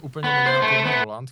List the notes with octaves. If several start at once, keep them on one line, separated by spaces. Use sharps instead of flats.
B3
C5
A3
B3